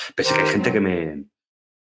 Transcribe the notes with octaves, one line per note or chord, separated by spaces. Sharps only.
D#3 G4 A#4 C5
F#3 C4